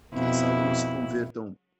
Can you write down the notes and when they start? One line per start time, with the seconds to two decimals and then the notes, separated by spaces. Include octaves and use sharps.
0.14 F2 B2 E4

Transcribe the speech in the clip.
quem sabe não se convertam